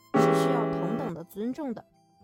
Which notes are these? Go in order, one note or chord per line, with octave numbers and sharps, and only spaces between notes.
E3 G#3 C#4 G4